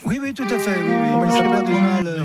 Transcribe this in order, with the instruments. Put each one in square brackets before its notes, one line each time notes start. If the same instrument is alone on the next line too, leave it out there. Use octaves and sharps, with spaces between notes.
[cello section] G#3 G4
[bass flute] A#3
[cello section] F#4
G3 F4